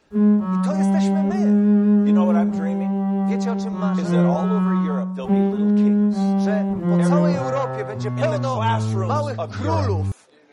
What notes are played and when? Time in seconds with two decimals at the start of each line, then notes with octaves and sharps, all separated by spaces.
0.12 G#3
0.43 F#3
0.73 G3
1.34 G#3
2.53 G3
3.74 F#3
4.05 F3
4.36 F#3
5.26 G3
5.56 G#3
6.16 G3
6.77 F3
7.37 C3
7.97 B2
8.57 A2
9.48 G2